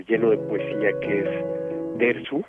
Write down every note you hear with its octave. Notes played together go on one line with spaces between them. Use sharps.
C#2 C#3 E3 C#5
B4
C#5
B4
C#5
F#2 E3 B4
C#5
B4
E4
C#2 B2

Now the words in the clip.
lleno de poesía que es Dersu,